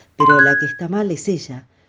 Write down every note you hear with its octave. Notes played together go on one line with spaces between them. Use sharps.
C6
F#6
G#6